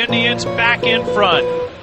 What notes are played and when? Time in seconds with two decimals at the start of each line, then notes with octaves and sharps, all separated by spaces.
0.09 A#2 F3 B4
0.46 C#5
0.83 A#2 F3 B4
1.07 B4
1.32 B4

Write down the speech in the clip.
Indians back in front.